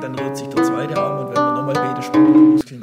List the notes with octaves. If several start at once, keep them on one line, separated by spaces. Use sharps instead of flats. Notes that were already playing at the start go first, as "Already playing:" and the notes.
Already playing: D#4
C#3
B3 E4
G3
D4
B3
C#3 D#4
D4
D#4